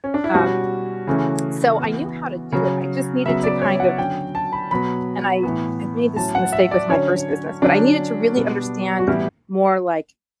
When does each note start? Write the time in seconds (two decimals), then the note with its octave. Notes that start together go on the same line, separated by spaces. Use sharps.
0.04 C#4
0.14 D4
0.24 E4
0.34 B2 G3 C#4 F#4
1.07 C#3 E3 A3 C#4
1.79 E3 B3
2.52 C#3 F#3 C#4
3.25 C#3 F#3 B3 E5
3.44 D5
3.62 C#5
3.80 F#5
3.98 D3 F#3 C#4 G5
4.35 A5
4.53 B5
4.71 B2 F#3 B3 B5
5.43 A2 E3 B3
6.16 A2 F#3 C#4 A5
6.35 F#5
6.52 E5
6.71 D5
6.89 D3 F#3 C#4 C#5
7.62 D3 F#3 C#4 D4
8.36 B2 G3 B3
8.99 F#4
9.08 A2 E3 G3 B3 E4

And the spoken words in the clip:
Um, so I knew how to do it. I just needed to kind of, and I, I made this mistake with my first business, but I needed to really understand more like